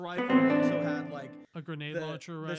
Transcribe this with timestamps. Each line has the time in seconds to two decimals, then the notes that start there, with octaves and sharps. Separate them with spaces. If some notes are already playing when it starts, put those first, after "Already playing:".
0.18 B3
0.29 A2 E3 C4
0.50 D4